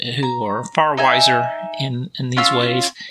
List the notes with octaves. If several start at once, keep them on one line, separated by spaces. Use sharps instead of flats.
A#5
D#4 E5 G#5
C#4 F4 E6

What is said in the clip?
who are far wiser in in these ways,